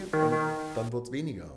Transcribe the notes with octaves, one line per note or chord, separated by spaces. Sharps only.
D#3
D#3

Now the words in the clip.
und dann wird es weniger.